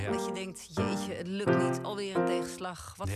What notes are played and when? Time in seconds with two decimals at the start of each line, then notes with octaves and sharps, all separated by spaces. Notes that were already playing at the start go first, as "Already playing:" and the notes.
0.07 G3 A#3 G4
0.77 G2 G3 A#3 G4
1.46 C3 F3 C4 G4
2.15 F3 C4 F4 A#4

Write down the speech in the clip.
Ja. Dat je denkt, jeetje, het lukt niet, alweer een tegenslag, wat Ja.